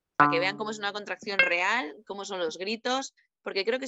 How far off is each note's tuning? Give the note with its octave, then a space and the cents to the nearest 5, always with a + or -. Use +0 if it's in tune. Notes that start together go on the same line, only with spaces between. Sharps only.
D3 -15
C5 +35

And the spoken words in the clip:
Para que vean cómo es una contracción real, cómo son los gritos, porque creo que